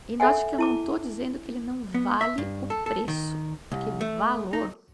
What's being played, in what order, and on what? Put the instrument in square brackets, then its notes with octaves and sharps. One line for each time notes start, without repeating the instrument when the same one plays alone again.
[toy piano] A4 E5 F#5 G#5
E4 A5 D6
[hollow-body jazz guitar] B3
E5
G2
A4
A4
D#3
C2
A3
D#4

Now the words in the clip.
E note que eu não estou dizendo que ele não vale o preço, porque valor